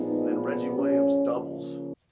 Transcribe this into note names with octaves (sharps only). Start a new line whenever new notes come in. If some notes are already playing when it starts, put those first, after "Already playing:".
Already playing: A#2 F3 G#3 B3 D#4
B3
C#4
C#3 F3 A#3